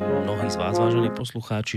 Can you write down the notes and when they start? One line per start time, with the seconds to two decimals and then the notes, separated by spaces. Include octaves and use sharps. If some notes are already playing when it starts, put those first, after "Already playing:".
Already playing: G#3 C4 F4 G#4 D#5
0.09 C#3
0.39 G#3 C4 F4 G#4 D#5
0.72 F3
1.04 G#3 C4